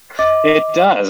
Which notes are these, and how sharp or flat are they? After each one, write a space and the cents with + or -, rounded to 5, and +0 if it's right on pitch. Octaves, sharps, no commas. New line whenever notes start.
D#5 +30 D6 +0